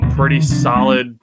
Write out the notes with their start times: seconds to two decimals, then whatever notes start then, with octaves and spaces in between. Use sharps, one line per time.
0.02 D2 B2 F3 A#3
0.16 D3 D#3
0.49 C3 F3 D4
0.76 G#3 C4 C#4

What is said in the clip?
pretty solid